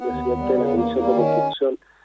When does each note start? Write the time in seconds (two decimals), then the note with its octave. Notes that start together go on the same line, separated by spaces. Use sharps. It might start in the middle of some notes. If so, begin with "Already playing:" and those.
Already playing: B3
0.09 D#2
0.23 D#2
0.39 G3
0.54 C#3 B3
0.65 B3
0.70 E2
0.75 A#3
0.86 E2
0.96 G3 A#3
1.16 D#3 C#4